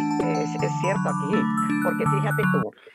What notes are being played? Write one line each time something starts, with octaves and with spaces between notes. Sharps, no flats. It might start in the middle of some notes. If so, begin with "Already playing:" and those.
Already playing: E3 A3 D4 F#5 A5
A5
E3
F#5
D3 A5
B5
F#3
D6
A3
E6
D4
F#6
D3 E6
F#6
F#3